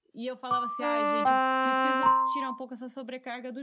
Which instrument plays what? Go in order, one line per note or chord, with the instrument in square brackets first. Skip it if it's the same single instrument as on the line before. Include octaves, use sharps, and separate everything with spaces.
[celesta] D6
[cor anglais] D4
[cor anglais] C4 [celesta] G5
[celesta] A#5 C6